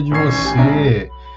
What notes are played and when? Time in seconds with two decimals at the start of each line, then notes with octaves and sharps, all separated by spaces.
0.11 A1 D#3 C#4 C#6 G#6 C7
0.45 G4 G#5
0.57 A#1 C#4 D4 E5 A#5
0.71 G#2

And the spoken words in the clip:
de você